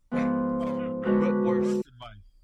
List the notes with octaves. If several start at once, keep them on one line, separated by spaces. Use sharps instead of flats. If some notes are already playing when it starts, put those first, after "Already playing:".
G#2 F3 B3
D3 G#3 B3 F#4 B4